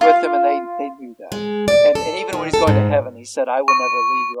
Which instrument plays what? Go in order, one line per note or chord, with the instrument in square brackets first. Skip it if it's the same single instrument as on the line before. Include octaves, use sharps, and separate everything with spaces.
[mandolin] F4
[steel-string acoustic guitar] G#3
D5
A4
D#3
A4
G#2
[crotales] C#6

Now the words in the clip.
with them, and they they knew that. And and even when he's going to heaven, he said, "I will never leave you.